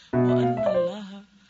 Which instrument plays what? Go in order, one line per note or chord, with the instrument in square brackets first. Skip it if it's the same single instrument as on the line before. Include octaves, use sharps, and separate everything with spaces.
[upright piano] B2 B3 E5
E5
F5
E5
D5
C5